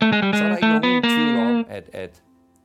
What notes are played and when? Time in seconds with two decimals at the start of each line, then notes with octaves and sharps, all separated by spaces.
0.02 A3
0.12 G#3
0.22 G3
0.33 G#3
0.62 A3
0.83 B3
1.03 A#3